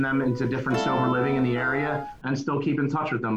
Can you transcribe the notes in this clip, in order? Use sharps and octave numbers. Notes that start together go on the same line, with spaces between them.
B4
G3 A3 E4 F#4 A4 F5
A3 B3
E4 G#4 F5
G#5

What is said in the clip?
them into different sober living in the area and still keep in touch with them.